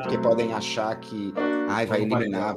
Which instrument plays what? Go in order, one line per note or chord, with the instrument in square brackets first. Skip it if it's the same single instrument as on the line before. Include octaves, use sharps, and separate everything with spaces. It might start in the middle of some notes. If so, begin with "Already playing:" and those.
[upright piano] F#3 A3 C4
A#3 D4 F#4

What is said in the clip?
porque podem achar que ai, vai eliminar, paredão.